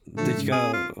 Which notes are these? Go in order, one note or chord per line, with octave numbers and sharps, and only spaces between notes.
A2 D3 F3 A3
G#2 C#3
C4 G#4
F4